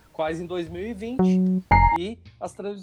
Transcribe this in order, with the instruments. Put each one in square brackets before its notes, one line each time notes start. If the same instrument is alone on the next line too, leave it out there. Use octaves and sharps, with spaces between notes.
[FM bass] F#3
[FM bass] F1 [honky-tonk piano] G#5 A#5 C7